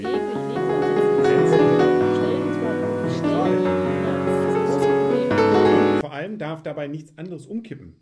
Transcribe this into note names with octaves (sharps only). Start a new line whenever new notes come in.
F#4
G#3 G#4
C#3
E3 F#4
G#4
D4
F#4
G#3 G#4
C#3
F#4
E3
G#4
D4
B3 F#4
G#2
E3
D4
B3
G#2
E3
D4
F#3
F#2
C#3
C#4
F#3 G#4
F#2 G#4
A4
C#3
G#4
C#4
B3
G#2
A4
G#3 F#4
G#4
D4